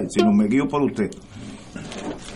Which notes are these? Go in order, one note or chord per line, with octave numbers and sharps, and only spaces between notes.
F4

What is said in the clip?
sino me guío por usted.